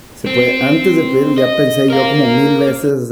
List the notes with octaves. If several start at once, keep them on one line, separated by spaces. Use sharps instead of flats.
C4
D#5
A#4 F5